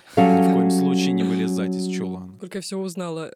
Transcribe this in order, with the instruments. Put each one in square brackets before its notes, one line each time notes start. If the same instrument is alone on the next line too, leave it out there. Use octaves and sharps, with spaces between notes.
[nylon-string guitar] F#3 G3 C#4 A4 F5